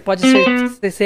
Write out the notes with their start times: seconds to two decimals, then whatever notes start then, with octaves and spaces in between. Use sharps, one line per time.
0.23 C4
0.35 C5
0.46 B3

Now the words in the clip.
pode ser, se você